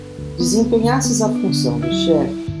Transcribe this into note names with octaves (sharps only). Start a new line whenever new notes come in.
D2
B3
D2
D3
B3
B3
D3
D2
F#3
D2